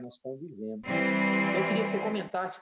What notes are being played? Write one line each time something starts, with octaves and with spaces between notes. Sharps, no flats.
E3 G3 C4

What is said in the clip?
nós convivemos. Então, eu queria que você comentasse